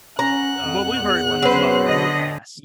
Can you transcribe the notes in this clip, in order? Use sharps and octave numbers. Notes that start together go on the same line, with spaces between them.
C#4 F#5 A#5 F#6
F2
E2
F#3 C#4 B4 C5
D3 D#5